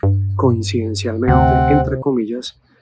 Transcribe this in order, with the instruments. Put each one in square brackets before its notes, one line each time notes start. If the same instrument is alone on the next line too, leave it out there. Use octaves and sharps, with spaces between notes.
[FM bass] G2
[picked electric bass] D2 [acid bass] C3 [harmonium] C4 F#5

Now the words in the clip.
coincidencialmente, entre comillas,